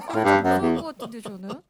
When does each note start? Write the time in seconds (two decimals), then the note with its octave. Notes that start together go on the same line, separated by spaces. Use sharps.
0.15 A2
0.24 G2
0.43 F#2
0.62 E2